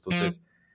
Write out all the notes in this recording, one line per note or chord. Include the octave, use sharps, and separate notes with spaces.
F3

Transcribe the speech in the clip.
Entonces,